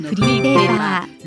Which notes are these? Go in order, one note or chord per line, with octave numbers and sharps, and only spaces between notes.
C3 D6
F3 C6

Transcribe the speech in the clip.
フリーペーパー。